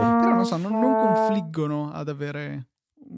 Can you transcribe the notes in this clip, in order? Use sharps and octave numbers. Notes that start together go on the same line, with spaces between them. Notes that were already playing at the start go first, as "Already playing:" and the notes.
Already playing: A#3
A3